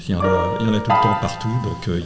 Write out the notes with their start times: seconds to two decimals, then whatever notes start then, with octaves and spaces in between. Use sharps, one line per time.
0.20 A#4 D5 D6
0.90 F5 G5 A5 B5 D#6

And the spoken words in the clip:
Il, y en a, il y en a tout le temps partout, donc euh, il